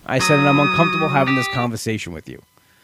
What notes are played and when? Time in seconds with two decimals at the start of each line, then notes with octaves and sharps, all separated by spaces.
0.21 F#3 D#6
1.28 G4